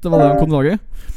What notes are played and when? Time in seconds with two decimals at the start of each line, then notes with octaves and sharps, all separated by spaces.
0.13 D5
0.16 C#4
0.19 F5
0.23 G4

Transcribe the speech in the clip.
Det var det han kunne lage.